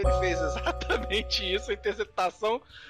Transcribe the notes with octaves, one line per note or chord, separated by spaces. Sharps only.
B1 C5 C#5 F#5 D#6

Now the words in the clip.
ele fez exatamente isso, a interceptação